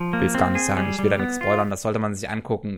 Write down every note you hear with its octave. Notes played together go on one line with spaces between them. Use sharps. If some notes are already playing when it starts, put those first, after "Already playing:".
Already playing: F3
A#3
C4
G#4
G3
G3
B3
F4